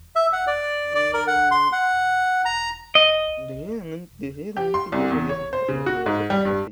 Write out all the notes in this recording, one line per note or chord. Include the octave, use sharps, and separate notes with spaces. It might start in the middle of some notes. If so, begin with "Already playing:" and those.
E5
F#5
D5
D5
A#4
F#5
C6
F#5
A#5
D#5
G4
C6
C2
E2
C#5
C5
C#3
F#4
G#2
G3
G2